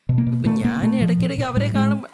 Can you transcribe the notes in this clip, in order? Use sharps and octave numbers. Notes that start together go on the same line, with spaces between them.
B2
A#3
B2
A#2 A3
A#2 A#3
A#2 A3
A#2 F3
A#2
A#2
A2 G3
A2 G#3